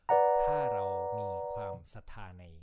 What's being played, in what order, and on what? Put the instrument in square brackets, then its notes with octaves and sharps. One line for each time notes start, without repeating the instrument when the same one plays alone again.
[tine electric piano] B4 D5 F#5 A#5